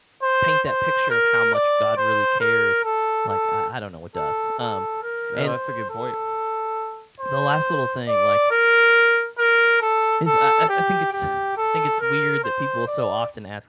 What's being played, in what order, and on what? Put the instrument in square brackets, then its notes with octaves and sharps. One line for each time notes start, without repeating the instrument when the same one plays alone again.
[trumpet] C5
C5
A#4
D5
C5
A#4
A4
A4
A4
A4
A#4
C5
A4
C5
D5
A#4
A#4
A4
A4
G4
G4
A4
A#4
C5
D5